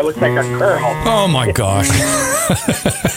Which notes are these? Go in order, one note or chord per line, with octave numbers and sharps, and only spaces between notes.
B2
D#3
C#3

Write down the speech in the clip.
It looks like a curl. Oh my gosh.